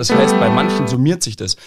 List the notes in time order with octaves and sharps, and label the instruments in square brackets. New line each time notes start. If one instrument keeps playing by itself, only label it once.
[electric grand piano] G3 A3 B3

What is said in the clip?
Das heißt, bei manchen summiert sich das.